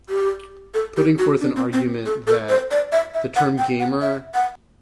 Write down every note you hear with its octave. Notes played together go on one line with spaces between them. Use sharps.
G4
A4
G4
F#4
D4
C4
C4
A4
A4
C5
D5
E5
E5
F#5
G5
F#5
E5
F#5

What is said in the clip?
putting forth an argument that the term gamer